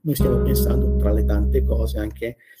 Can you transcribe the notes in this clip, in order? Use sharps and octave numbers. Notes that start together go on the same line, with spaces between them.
C2 F#3 G#3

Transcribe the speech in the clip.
Noi stiamo pensando, tra le tante cose, anche